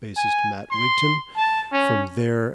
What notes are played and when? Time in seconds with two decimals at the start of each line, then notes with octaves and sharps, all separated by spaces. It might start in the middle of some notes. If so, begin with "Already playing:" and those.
0.17 G#5
0.71 C6
1.37 A5
1.73 C#4